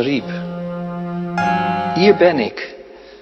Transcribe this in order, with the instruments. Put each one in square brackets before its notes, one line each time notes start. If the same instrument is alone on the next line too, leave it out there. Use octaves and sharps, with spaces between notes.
[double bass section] F3
[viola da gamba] G2 F#3 [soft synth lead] F5 [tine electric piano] G#5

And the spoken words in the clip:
riep. Hier ben ik.